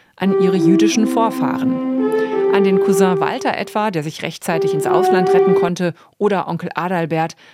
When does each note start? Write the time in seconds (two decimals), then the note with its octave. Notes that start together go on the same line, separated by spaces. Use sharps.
0.23 G4
0.58 E4
0.94 C4
1.65 C4
2.01 A4
2.37 G4
4.52 G4
4.87 F#4
5.23 G4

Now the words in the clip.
an ihre jüdischen Vorfahren an den Cousin Walter etwa, der sich rechtzeitig ins Ausland retten konnte, oder Onkel Adalbert,